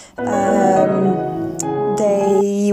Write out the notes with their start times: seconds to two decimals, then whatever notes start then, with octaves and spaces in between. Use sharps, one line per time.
0.18 A2 B3 B4
0.32 A2 C#4 C#5
0.46 A3 B3 B4
0.61 D#3 F#4 F#5
0.76 C#3 D#4 D#5
0.90 C#3
1.04 E3 F#4 F#5
1.20 E3
1.34 A2
1.49 E3
1.62 C#3 G#4 G#5
1.78 G#3
1.92 A3
2.06 F#3
2.21 F#3 G#4 G#5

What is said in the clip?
Um, they,